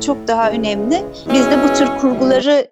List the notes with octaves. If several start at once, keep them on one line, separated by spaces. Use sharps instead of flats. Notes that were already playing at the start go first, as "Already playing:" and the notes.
Already playing: A2
C#3 E3 G#3
E2 B2 G#3 C#4 E4
D2 C3 E3 G3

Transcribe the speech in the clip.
çok daha önemli. Biz de bu tür kurguları